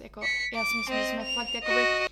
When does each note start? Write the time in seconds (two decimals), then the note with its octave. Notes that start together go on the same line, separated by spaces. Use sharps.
0.23 B6 C#7
0.55 D6
0.90 C4 D#5
1.22 F7
1.63 F#4 D#5